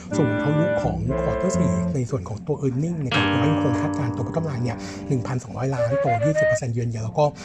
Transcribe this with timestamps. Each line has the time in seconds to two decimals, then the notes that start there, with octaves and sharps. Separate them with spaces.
0.12 A2 G3 D4
0.83 C2 E3
1.09 B1 A2 C5
1.54 F2 F3
3.11 G2 A#3
5.77 D5
5.90 C#5
6.06 F5
6.20 D5
6.34 D#5